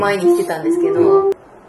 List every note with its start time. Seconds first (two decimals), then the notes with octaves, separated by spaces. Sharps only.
0.19 F4
0.62 E4
0.73 F4
0.82 G4
0.94 F4
1.04 G4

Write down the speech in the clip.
前に来てたんですけど、